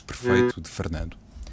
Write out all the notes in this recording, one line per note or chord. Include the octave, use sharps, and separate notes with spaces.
B2